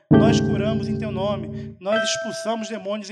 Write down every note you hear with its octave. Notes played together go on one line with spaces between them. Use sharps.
D#2 G#2 C#3 A3 G4 G6
E5 G6